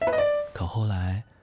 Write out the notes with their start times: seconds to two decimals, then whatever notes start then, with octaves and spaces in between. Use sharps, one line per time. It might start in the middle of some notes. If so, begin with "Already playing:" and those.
0.02 E5
0.07 B4
0.13 D#5
0.18 D5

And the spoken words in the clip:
可后来，